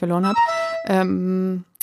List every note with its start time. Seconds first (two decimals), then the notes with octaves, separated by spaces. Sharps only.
0.23 E6
0.35 A#5
0.47 E5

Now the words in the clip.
verloren habe. Ähm,